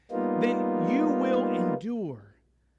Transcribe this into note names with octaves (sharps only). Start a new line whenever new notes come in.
G3 A#3 B3 D#4 F4